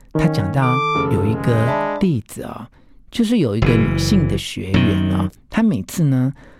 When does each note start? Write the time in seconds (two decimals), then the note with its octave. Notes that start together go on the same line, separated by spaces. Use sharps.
0.15 D#3 C#4
0.62 A4 D6
0.95 F1 C#3
1.33 G#3
1.67 D4 E5 A5 B5
3.62 F#1 E3
4.74 F#2 D#3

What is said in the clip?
他讲到有一个例子啊、就是有一个女性的学员啊，她每次呢